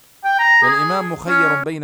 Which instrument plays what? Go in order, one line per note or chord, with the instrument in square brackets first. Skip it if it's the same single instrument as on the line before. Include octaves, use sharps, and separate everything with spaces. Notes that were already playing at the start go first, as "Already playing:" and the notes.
[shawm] G5
A#5
G#4
C#4